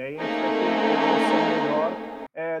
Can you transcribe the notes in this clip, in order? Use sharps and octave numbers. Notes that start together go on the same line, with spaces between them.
A3 A#3 C4 C#4 D#4 G#4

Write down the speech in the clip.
aí a gente vai ter uma noção melhor é,